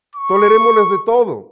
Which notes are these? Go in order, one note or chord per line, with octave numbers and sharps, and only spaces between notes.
C#6